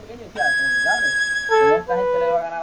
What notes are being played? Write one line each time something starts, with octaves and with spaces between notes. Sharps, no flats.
G#6
A4
B4